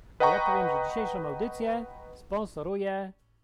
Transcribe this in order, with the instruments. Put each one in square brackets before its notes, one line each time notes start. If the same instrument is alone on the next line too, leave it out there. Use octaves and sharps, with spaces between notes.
[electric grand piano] B4 D#5 F#5 G5 A#5 C#6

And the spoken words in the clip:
a ja powiem, że dzisiejszą audycję sponsoruje